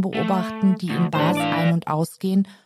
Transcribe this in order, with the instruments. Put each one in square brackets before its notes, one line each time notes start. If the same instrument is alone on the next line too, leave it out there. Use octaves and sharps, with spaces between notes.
[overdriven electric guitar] A3
D2
[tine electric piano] A2 E3 D4 [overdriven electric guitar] G4 C5
[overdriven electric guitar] D5 F5